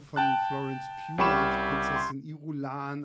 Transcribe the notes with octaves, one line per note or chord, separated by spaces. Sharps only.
G5 A5 F#6
C2 C#4 G4 B5 C#6 E7
C6